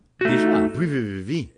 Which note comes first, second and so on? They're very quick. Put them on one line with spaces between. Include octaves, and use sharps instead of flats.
F#4 A3 D#4